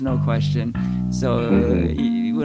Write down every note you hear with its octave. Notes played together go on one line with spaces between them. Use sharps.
G1
B1
D#3
D#2
A#3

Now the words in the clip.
no question so mm-hmm. uh, you, you